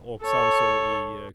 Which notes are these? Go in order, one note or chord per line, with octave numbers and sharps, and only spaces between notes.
A4 C#5